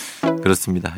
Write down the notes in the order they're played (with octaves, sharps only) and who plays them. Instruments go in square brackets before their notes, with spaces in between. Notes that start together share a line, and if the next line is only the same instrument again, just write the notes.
[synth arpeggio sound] E3 C#4 E4 B4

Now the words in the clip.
그렇습니다.